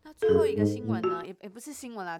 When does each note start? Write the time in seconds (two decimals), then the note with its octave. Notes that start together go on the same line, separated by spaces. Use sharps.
0.22 A4
0.29 F#2 G#4
0.57 G#2
0.85 A2
1.04 F#4